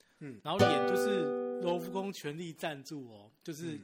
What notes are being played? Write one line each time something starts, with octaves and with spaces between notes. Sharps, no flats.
B3 G4 D5